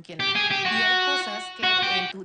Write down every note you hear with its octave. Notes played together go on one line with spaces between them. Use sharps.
G4
G#4
G4
F#4
F#4
G4